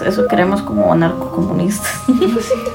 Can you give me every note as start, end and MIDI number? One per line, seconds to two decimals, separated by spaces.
0.17 0.26 71
0.28 0.40 77
0.45 0.70 61
0.76 0.94 75
1.02 1.27 60
1.31 1.45 64
1.50 1.61 51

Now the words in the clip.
Eso queremos como anarcocomunistas.